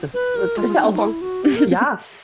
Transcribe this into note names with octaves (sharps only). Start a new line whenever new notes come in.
B4
A#4
F4
D#4
D#4
E4
F#4
G4
A#4